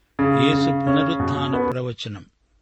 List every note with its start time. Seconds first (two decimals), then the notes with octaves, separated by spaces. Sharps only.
0.19 C#3
0.53 C#3
0.87 C#4
1.20 B2
1.53 B3